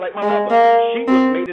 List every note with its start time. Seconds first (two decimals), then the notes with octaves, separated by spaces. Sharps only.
0.22 G#3
0.50 A#3
1.08 C4